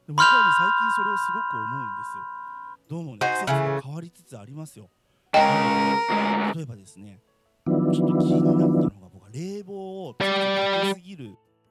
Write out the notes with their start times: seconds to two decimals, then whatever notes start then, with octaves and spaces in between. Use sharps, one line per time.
0.18 B5 C6 F6 G6 F7
3.21 D#4 F#4 C5 G#5
3.47 C#3 E3 A3
5.34 C#3 G#3 A#4 D#5 G5
6.10 D2 G#3
7.66 D#3 F3 F#3 B3 D4 E4
10.21 G3 D5